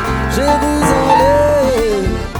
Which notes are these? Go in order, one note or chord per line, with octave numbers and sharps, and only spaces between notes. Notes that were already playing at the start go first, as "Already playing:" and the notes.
Already playing: D2
A5
F2 D#3
A5
A#5